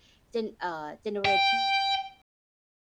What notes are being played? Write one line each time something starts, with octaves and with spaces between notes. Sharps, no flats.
G5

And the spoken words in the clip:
gen เอ่อ generative